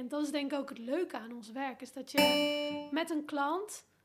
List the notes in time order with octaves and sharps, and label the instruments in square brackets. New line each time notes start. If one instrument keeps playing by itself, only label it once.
[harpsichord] D4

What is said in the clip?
En dat is denk ik ook het leuke aan ons werk. Is dat je met een klant